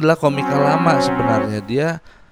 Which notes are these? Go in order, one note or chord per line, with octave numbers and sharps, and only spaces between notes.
F#3 C4 C#4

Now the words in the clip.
adalah komika lama sebenarnya. Dia